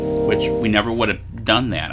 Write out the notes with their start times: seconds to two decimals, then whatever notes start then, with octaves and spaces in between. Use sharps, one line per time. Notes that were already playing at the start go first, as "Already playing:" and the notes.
Already playing: C3 D#3 G3 A#3 A#4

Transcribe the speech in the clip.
which we never would have done that.